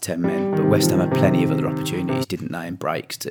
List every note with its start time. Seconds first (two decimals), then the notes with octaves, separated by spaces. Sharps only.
0.24 G3
0.53 D#3
0.63 C3
0.82 F3
1.02 D#3
1.11 C3
1.21 D#3
2.09 C3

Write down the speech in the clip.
ten men, but West Ham had plenty of other opportunities, didn't they, in breaks to,